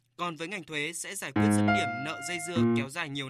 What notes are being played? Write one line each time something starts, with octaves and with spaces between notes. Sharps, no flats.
G#2
F5
A#2